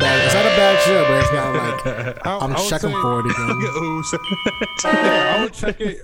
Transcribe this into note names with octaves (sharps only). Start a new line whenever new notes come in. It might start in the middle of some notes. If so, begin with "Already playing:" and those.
C5 D5
B5 D6 D#6
D7
C#7 F#7 G7
F3 F#3 D#4
A6 F7 F#7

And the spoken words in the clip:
throwing, It's not a bad show, but it's not like I, I'm I checking say- for it again. Ooze. yeah, I would check it.